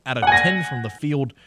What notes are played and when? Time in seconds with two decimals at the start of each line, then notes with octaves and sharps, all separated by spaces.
0.22 F#5
0.27 G#5
0.32 A#6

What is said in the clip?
out of 10 from the field,